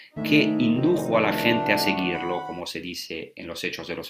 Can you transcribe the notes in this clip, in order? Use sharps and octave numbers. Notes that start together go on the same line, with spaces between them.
G#2 D#3 A3 D4 D#4 E5
F1 C4 E4 F#4
A3 D4
F#5
B5